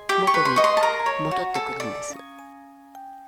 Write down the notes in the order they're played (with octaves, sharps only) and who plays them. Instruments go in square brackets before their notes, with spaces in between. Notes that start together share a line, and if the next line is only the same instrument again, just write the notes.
[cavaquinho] G4 D6
C#6
B4
C6
D#5 C#6
C6
A5
A#4 A#5
C#5
F#4
A4
D5